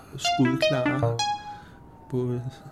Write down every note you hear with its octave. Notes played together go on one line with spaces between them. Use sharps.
F5
E4
D#5
D4
A#2
G#5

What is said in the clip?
skudklare, både